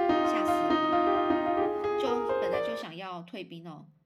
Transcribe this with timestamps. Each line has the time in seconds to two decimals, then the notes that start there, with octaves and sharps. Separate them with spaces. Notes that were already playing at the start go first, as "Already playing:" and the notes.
Already playing: F4 G4
0.09 D#4
0.24 F4
0.48 F4
0.70 D#4
0.92 F4
1.07 G4
1.15 F4
1.30 D#4
1.46 F4
1.57 G4
1.61 G#4
1.84 G#4
2.07 A#4
2.29 C5
2.53 D5